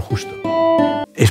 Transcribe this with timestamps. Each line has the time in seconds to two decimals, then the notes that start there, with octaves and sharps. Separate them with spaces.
0.10 G4
0.44 E4
0.78 D4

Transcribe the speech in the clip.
justo. Es